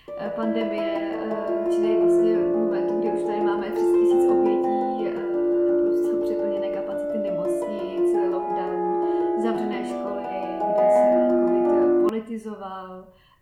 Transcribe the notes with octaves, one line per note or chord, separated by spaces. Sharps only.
D5
B4
E4
B4
E4
E4
A3
A3
F4
F4
A3
F3
B4
D4
G#4
B4
B4
G#4
A4
F4
F4
A4
C5
C4
C4
B4
C4
B4
F4
B4
D4
D4
D4
A4
D4
A4
D4
A4
A4
D4
E5
E5
F4
B4
F4
F4
G#4
F4
G#4
G#4
D5
E4
B4
E4
B3
B3
D5
B4
B3
E4
G#3
B3
B3
F4
F4
F4
D4
D4